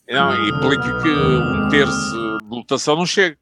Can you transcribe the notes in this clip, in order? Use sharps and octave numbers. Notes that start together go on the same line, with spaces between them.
G2 F3 G#3 F6
D#6
F1 F2 D3
B1 B2 B3
D6
F1 D#2 D#3 G#3 B3 D#6
D#2 D3 G#3 C4
F6